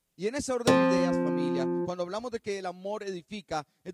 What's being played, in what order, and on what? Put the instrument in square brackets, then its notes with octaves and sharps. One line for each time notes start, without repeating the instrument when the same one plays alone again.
[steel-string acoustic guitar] F3 [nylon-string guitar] C4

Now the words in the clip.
Y en ese orden de ideas, familia, cuando hablamos de que el amor edifica, es